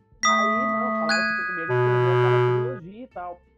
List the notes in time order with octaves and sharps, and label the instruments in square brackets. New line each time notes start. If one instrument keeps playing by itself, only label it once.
[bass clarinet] A3 [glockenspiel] D#6 B6
[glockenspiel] F#6 G#6 D#7
[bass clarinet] B2